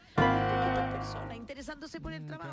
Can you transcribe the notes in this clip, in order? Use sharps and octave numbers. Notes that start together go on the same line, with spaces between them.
G#1 A#3 C4 F4 F#5 B5